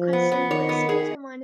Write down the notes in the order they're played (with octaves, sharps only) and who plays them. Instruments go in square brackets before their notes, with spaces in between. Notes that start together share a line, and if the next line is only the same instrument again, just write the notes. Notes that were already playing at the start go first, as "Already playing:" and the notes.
Already playing: [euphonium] F3
[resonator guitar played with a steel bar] B3
B3
[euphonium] D#3 [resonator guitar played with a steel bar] C#5
[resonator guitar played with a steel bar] B3
G#4